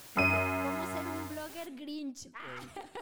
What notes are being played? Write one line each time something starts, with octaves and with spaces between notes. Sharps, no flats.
F#2 D#7